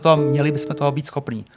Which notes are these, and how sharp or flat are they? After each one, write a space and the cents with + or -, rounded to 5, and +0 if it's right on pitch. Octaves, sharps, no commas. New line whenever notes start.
D#4 -30 A4 +0